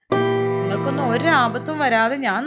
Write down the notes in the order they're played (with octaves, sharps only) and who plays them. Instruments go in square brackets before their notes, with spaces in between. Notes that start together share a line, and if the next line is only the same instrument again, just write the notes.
[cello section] A#2 E3 [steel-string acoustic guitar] G4